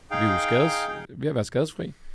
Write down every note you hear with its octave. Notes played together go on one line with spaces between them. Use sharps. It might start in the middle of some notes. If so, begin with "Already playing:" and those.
D#4 G#4 F5 G5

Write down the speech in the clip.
Vi er jo skades, ved at være skadesfri,